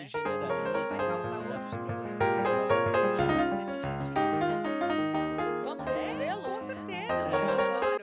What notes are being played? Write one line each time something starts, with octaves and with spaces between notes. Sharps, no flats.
A#4
G2 G#4 C5
F3
A#4 C#5
G#3
C5
C4 A#4 C#5
G2
G#4 C5
F3
A#2
G#3
C4
A#2
A#2
G#3
A#2 G4 A#4
G3
G#4 C5
C4
A#2 A#4 C#5
A#2
G#4 C5
G3
C#2 F4
D#4
C#3 F4
G3
C#4
C#2
C#3
G#2 D#4 G4
D#3
F4
G#3
C#4 D#4
G#2 F4
D#4
D#3
D#2 D#4 G4
D#3
F4 G#4
A#3
C#4
D#2
C5 D#5
D#3
G#2
F3
C4
G#2
G#2
F3
F2 C5 D#5
D#3
A#4 C#5
G3
C5
C4 A#4 C#5
G#4 C5